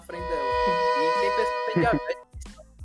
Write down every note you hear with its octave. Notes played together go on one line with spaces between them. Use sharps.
B4 D#5